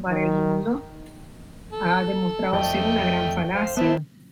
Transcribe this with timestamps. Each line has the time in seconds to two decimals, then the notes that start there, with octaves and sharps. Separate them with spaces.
0.11 D#3
1.72 A4
2.53 F2 A3 D5 D#5 G5 A5
3.55 C5 F5
3.77 B3 C4 E4 E5 A5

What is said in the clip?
para el mundo, ha demostrado ser una gran falacia.